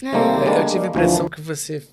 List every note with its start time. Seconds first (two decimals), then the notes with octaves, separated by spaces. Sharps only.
0.13 C3 D#3 G3 A3 A#3
0.46 G3 G#3 A#3 D4
0.95 D2 E3 F3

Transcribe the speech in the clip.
Ah. É, eu tive a impressão que você.